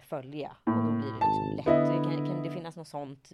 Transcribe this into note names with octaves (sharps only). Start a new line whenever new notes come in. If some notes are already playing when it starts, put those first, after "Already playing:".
A2 A#3
G#1 A5
D3 B3 E4 D#5